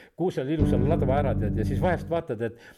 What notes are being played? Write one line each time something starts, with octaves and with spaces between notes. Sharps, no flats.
F1 G2 D3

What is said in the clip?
kuusel ilusal ladva ära tead ja siis vahest vaatad, et,